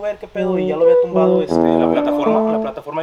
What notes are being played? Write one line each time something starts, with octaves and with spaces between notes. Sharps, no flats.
F#3
B4
F#3
E2
D4
A3